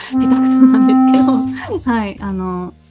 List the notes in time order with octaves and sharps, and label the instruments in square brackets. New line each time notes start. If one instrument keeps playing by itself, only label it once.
[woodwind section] C4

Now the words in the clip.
下手くそなんですけどはいあの